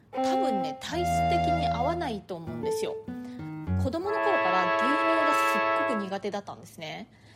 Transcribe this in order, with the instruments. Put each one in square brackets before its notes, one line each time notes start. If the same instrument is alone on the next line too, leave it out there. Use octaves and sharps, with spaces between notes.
[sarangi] C4
[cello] E2 F5
[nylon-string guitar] A#2
A4
B3
D#3
F#2
[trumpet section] E4 G#4 A4 C#5 E5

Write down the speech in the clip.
多分ね体質的に合わないと思うんですよ。子供の頃から牛乳がすっごく苦手だったんですね。